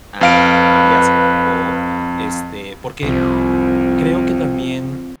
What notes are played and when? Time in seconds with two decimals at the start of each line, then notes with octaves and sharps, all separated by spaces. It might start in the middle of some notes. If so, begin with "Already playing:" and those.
0.21 F2 B4 F5 D7
3.03 C2 F2